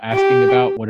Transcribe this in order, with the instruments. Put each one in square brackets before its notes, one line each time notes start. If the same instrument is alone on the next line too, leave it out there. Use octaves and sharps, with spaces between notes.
[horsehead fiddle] G4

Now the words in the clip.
asking about? What